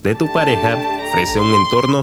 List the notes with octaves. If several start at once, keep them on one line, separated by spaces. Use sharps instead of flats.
A3 D4 G4 A5
A#5
C6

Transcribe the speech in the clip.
de tu pareja ofrece un entorno